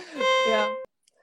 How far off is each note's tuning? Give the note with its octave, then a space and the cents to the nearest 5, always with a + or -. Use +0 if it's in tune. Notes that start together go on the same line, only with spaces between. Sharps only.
C5 +0